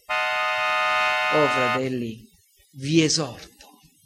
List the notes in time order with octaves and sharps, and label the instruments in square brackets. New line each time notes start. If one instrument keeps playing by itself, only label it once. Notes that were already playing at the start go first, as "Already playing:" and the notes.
[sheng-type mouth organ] D#5 F#5 A5 C6 D#6 F6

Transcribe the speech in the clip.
Oh fratelli, vi esorto